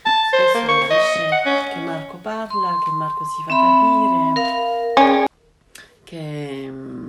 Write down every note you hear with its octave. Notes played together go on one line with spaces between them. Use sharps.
A5
C5
A#3
C#6
D#5
F#5
C#4
C6
C4 E5 B5
A#4 F5
C#4 G#4 D5 G5